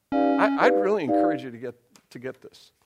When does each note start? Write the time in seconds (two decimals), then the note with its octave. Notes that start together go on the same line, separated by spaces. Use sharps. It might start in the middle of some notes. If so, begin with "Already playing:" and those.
0.12 C#4 D#4 G4 B4 D5 F5
0.60 D#4 G4 B4 D5 F5
1.07 D#4 G4 B4 D5 F5